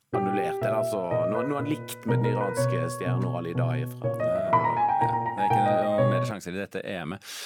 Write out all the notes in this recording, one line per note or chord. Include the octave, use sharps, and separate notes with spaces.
A#2 G4
A#2 E5
A#2 D#5
B4
A#2
B2 A#4
A#4
B4
B2 C#5
B2
B2
A#2 C#5
D#5
E5
A#2 B5
A#5
G#5
G5
A#2 A#5
A#5
A#5
G#5
A#2 G5
D#5
D#5
B2 C#5